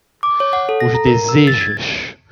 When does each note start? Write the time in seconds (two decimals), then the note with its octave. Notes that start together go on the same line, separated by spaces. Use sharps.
0.23 D6
0.40 C#5
0.53 F#5
0.69 A4
0.80 A#6
0.95 A#5
1.06 A#4
1.29 E6
1.47 A6
1.61 G#6